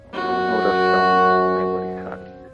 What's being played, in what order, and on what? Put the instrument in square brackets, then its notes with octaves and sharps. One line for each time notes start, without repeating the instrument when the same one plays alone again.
[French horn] F#2 [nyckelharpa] F#4